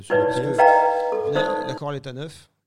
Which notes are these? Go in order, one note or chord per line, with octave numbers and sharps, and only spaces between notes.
D#4 E4 B4 C#5 D5
B4 D5 D#5 F5 G5 A#5
A4
D#4 C5 D5 D#6